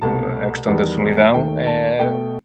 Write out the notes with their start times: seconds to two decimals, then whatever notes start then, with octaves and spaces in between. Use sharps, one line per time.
0.01 C2 B2 A3 A5
0.68 E2 D#3 G3 B3
1.34 D#2 D#3 A3 G5
1.67 A5
1.99 B2 A3 G5